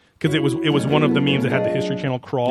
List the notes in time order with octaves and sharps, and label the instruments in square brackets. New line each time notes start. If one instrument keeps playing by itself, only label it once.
[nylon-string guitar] E4 F#4 C#5
D#3 F#3 A3 C#4 C#5 D5
F#3 B3 E4 F#4
E4 A4
A2 C#3 B3 C#4
F#3 D4 F4 G#4 D5 D#5